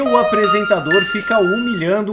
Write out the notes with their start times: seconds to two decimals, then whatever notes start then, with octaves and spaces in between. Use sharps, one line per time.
0.06 D#5
0.44 D#6 F6
0.91 A6 F7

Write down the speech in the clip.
o apresentador fica humilhando